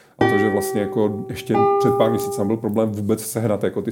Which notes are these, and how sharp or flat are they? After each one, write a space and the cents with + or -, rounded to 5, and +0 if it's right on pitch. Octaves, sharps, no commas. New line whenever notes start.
G4 -30
G4 +35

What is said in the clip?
a to, že vlastně jako ještě před pár měsíci byl problém vůbec sehnat jako ty